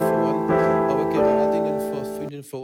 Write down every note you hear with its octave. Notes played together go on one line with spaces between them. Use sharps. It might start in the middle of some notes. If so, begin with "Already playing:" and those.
Already playing: E3 A3 E4 G4 C5
E3 A3 E4 G4 C5
A3 D4 G4 D5